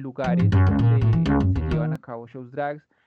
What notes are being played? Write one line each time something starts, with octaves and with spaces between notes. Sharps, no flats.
F3
G#2
F#2
C#2
A#2
A2
E3
C#2
F#2
D#2
D#3